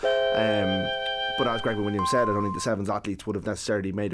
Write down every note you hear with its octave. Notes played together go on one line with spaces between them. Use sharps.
G#4 C5 E5 G5
C6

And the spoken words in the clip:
um, but as Greg Williams said, I don't think the sevens athletes would have necessarily made